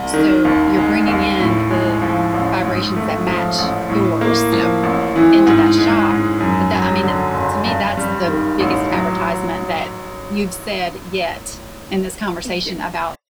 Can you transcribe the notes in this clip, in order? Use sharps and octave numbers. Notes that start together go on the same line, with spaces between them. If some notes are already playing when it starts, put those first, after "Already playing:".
Already playing: C2
D#3
D#2
G#3
D#2
A2
G#3
F3
A1
G#2
A3
F3
A1
A2
A#3
F3
A1
E3
G#2
G#3
G#2
F#2
F#3
D3
F#1
G2
G3
D#3
A1
F#3